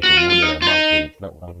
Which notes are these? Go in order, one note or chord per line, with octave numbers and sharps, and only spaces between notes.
F#4
F4
F4
D#4
F4
D#4